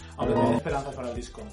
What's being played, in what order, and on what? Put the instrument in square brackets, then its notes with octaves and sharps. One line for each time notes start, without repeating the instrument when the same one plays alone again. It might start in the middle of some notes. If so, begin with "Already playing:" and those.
[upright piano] A#2 G#3 B3 D#5
A#5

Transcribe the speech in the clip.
aunque te da esperanzas para el disco.